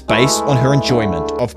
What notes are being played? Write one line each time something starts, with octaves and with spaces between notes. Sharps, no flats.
G#3 A3 E4 B4
D3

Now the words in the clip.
based on her enjoyment of